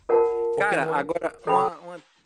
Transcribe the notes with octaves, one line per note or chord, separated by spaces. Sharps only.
F4 A#4 D5 F#5 A5
E4 A4 D5 G5 B5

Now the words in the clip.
Cara, Pokémon- agora, uma, uma,